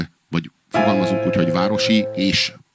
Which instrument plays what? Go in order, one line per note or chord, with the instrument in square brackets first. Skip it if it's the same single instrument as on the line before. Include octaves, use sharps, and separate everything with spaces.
[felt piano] A2 [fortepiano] E4 F4 G#5 [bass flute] C5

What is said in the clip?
vagy fogalmazunk úgy, hogy városi és